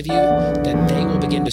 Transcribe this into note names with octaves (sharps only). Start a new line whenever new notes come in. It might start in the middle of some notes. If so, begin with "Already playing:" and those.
D3 D5 F#5
E2
D3
E2
F#3
D3